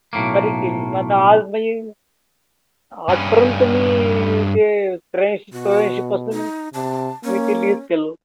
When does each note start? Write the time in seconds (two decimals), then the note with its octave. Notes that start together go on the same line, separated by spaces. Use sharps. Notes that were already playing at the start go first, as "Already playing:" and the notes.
0.13 B1 A2 A#3
3.09 G2 C#4
5.53 B2 F#4
6.33 D#4
6.74 C3 A5
7.24 A#3 C#4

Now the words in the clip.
तारीख केली. मग आता आज म्हणजे आजपर्यंत मी ते 83-84 पासून मी ते लिहित गेलो